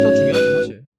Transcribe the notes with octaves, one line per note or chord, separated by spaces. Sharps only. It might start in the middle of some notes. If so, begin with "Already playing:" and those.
Already playing: A1 G#2 F#3 C#4 C#5
B4